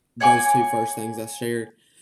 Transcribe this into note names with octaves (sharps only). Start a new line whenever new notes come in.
C#5 F#5 G#5 D6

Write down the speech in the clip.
those two first things I shared.